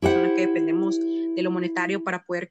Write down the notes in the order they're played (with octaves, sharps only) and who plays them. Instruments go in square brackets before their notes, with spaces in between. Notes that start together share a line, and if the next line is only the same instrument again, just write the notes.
[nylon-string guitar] E4 G4 C5 F#5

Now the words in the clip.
personas que dependemos de lo monetario para poder